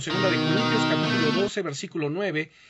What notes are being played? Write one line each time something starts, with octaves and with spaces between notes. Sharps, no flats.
B2 D#3
D#3
B2 A3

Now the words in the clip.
Segunda de Corintios capítulo 12 versículo 9.